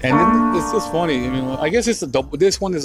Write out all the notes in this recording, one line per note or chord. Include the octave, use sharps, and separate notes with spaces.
A3 A#3 D4